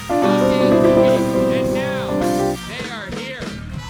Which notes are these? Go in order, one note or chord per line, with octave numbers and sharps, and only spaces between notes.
D4 F4
B2 G3 D4
C4
B2 G3 D4
C4 E4
C4 E4
B2 G3 C4 E4
C4 E4
B2 G3 C4
C3 G3
C3 G3 D4
D4 F4
G4